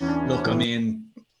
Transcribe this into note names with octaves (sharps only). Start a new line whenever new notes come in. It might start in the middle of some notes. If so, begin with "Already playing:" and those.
Already playing: E2 E3 C#4
D4
A2 E3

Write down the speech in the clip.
look, I mean,